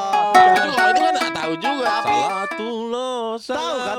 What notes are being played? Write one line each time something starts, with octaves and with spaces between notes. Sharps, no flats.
G#4
F#4 E5
C#5 F#5
F#4 F#5
F#4
E4 E5
E4
E4 G#5
D5 G#5
G#4
D5
E4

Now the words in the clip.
Aku juga kalau itu kan tahu juga. tapi- Salatullah Tahu kan?